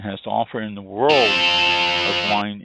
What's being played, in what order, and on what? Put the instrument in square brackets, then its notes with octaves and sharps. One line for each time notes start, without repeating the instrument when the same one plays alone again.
[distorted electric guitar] F3 A4